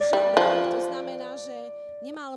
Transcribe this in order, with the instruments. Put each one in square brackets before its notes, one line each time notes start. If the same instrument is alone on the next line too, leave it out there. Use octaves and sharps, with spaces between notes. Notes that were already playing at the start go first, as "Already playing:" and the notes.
Already playing: [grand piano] D5
[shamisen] G3
F3